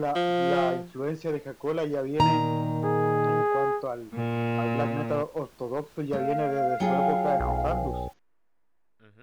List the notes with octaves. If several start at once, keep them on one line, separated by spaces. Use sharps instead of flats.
F3
A#2 D#3 A#5
G#4
A#2
A3 F5
F#3 F4 G#4 C#5 G5 G#5
B1